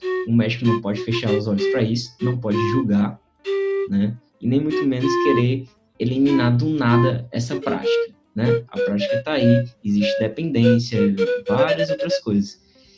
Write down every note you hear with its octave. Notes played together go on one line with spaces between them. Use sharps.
F#4
F4
F#4
F4
G4
G4
F#4
F4
G4
F#4
F4
E4
F4
F#4
A4
G#4
A#4
A#4
B4
D5
C#5
C#5
C#5
B4
A#4
A#4
B4
B4
C5
D5
D5
C#5
C#5
C#5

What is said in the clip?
o médico não pode fechar os olhos para isso, não pode julgar, né? E nem muito menos querer eliminar do nada essa prática, né? A prática está aí, existe dependência, várias outras coisas.